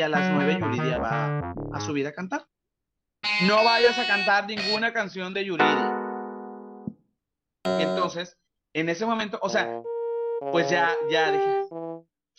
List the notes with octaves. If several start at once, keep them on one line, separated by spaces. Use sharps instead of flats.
F#3
F#3
A2
D#3
C#2
D3
F2
D1
G#2
G#3
F#4
D2 D#5
G#3 B3 F#4 A4 A#4
F#2
A#2
A#4
C#3
A#4
G4
E3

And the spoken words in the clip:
a las 9 Yuridia va a subir a cantar. No vayas a cantar ninguna canción de Yuridia. Entonces, en ese momento, o sea, pues ya, ya dije, o